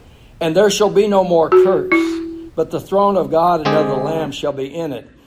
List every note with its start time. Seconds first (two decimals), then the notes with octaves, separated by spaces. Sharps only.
1.52 F#4
1.92 E4
3.65 D3 G#3 C4 G4 G#4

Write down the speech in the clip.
And there shall be no more curse, but the throne of God and of the Lamb shall be in it,